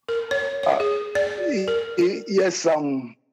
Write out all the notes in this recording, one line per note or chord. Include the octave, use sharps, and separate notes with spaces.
A#4
C#5
C#5
G#4
D5
A#4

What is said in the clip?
Uh, yes, um,